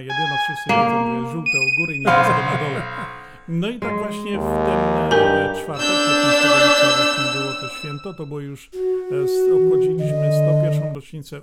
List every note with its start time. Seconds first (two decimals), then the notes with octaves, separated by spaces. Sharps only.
0.10 G#5
0.69 A#3
1.46 D#7
2.07 B1 C5 F5
3.82 G#3
4.34 D#2
5.11 G2 D#4 G4 A#4 G#5
5.79 D4 E6 G6
8.73 F#4
9.58 E3
9.99 D3 D#5